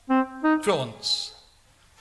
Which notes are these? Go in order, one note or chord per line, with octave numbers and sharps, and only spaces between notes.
C4
D#4